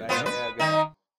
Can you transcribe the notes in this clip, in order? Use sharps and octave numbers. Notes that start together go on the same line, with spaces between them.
B3 F4 C5
B4
D#3 D#4